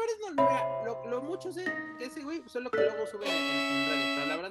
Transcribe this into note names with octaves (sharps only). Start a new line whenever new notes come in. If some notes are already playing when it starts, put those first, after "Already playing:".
C3 C4 C#5 E5 B5
D#4 A#6
A4 D5 E6 F#6 B6
C#4 E5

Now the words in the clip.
verdad es no, mira, lo, lo, mucho sé que ese güey es lo que luego suben en, redes, pero la verdad